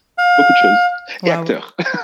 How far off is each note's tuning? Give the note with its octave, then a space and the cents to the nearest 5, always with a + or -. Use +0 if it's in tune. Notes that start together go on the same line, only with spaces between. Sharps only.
F5 +30